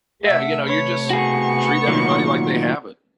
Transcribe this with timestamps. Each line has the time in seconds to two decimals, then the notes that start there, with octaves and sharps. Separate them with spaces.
0.24 C3 A3 E5 F#5
0.63 B4 C#5
1.10 B3 F#4 G#4 C#6
1.87 A#2 D#3 F#3